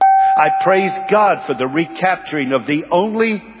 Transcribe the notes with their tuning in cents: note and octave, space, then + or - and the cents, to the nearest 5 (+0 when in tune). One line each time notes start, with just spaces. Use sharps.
G5 -20